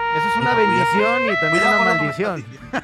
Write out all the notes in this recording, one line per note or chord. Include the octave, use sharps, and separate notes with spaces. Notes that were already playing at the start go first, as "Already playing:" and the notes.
Already playing: A#4
A#4
C5
E5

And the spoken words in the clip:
Eso es una cuidado. bendición y también una maldición.